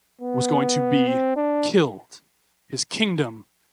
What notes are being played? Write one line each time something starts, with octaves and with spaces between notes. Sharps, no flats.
B3
C4
D4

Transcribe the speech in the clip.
was going to be killed, his kingdom